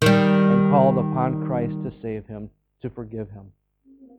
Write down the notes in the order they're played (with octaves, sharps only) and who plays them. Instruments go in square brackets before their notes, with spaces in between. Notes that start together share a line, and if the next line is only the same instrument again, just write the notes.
[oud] D#3 G3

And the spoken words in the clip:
and called upon Christ to save him, to forgive him.